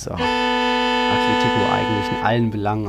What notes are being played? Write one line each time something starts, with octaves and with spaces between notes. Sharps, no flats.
B3 A4